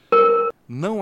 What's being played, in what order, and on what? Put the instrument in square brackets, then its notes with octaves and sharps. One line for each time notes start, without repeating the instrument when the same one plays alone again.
[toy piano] A#4